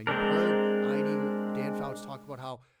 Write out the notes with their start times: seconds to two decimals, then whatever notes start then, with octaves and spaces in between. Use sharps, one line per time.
0.07 G#3 C4 D4 A#4